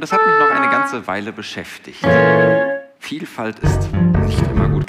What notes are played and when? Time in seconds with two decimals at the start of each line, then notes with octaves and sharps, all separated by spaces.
0.11 A4
0.50 C#4
2.04 A#2 E3 A3 A#3 C#4 F4 C#5
3.64 F#1 D#3
3.93 G2 F3
4.14 F#1 A3
4.37 C2
4.56 D1 G1 A3